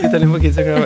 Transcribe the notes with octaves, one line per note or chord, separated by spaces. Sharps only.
A#3 D#5
D#3
D#2
C5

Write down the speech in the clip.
Titta litt på Kids in Crime.